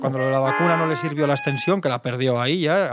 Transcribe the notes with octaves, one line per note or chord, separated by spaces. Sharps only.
D#5
D4 G#4 C6 F6
F4
D#4
G#5